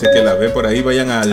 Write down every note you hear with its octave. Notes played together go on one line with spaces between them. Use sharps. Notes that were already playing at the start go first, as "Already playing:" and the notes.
C#5